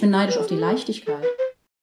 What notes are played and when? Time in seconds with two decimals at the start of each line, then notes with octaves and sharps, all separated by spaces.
0.12 G4
0.28 B4
0.38 A4
0.48 G4
0.59 A4
1.07 A4
1.22 B4
1.39 C5